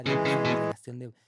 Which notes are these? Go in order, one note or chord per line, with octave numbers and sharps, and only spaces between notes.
C#3 E3 G#3
C#3
B2